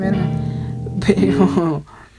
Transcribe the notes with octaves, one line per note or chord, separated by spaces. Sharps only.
E1 D#2 D#3 A3
F#1 F#2 C#3